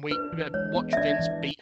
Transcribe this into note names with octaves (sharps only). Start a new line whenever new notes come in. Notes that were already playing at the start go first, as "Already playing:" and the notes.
D4 B4
E3
G#3 C#5
B3
E5
D4 D5
E3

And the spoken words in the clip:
we- uh, watch Vince beat